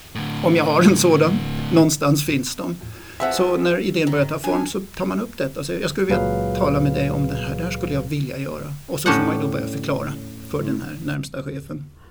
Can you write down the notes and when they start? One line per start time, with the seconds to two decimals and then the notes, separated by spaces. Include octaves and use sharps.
0.15 A2 D3
3.20 E3 F3 G#3 E5 F#5
4.07 D#3
4.44 D4 G#5
6.09 C#2 A#2 F#3 G#4 B4 F5
9.06 A2 C#4 D4 G4 F#5